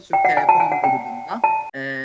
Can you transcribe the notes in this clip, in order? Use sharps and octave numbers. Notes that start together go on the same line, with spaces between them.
G5
F#5
G#5
A5
G#5
F#5
G5
A5